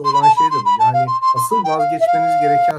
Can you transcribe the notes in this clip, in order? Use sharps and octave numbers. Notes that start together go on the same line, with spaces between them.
C6
B5
A5
B5
C6
B5
A5
F5
C6
C6
C6
B5
G5
F5
E5
F5